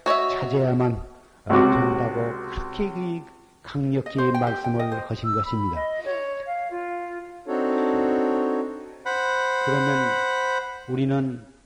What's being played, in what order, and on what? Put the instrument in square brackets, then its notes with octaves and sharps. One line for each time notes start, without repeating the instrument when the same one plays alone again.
[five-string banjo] F#4 C#5 D#5 E5
[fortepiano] C#2 C3 F#4 D6
[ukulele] D#5
C5
G5
G4
G5
D#5
C5
[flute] E6
B5
D#5
C#5
F5
F4
[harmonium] C4 D4 D#4 F#4 A4 C#5
[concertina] C5 F#5 B5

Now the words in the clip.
찾아야만 어, 어, 된다고 그렇게 강력히 말씀을 하신 것입니다. 그러면 우리는